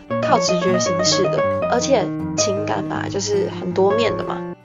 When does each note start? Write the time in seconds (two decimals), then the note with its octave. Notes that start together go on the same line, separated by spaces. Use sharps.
0.10 A#2 C#5
0.23 D#5
0.29 F3
0.36 C#5
0.48 F3 D#5
0.62 C#5
0.67 A#2
0.74 D#5
0.86 G2 C#5
0.99 D#5
1.06 D#3
1.12 C#5
1.24 D#3 D#5
1.38 C#5
1.43 G2
1.61 F2 D#5
1.81 D#3
2.00 D#3
2.20 F2
2.37 G#2 D#5
2.57 D#3
2.75 D#3
2.95 G#2
3.14 G#2
3.34 F3
3.52 F3
3.71 G#2
3.90 G#2 C#5
4.09 F3
4.28 F3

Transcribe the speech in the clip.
靠直觉行事的。而且情感吧，就是很多面的嘛，